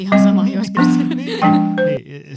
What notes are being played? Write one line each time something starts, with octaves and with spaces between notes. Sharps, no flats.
G3 C4 D#5
F3 B3 D4
F3 G#3 D4 G5
C5